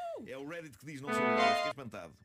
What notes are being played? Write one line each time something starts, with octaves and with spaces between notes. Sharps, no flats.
A3 B3
D#5 F5 C6